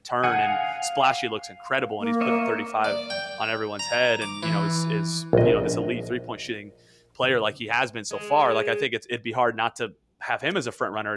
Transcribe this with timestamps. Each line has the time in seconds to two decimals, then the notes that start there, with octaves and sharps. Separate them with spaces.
0.24 G#4 F#5 G#5
0.46 F5
2.00 A#3
2.21 C#5 D#5 E5
2.84 D5
3.10 G5
3.79 A#5
4.22 D6
4.43 E3
5.33 A#1 D#5
8.11 G#3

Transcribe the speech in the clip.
turn, and Splashy looks incredible, and he's putting 35 on everyone's head, and you know, is is you know this elite three point shooting player like he has been so far. Like I think it's it'd be hard not to have him as a front runner